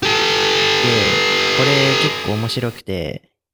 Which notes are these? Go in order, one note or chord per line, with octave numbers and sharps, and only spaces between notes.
G4 A4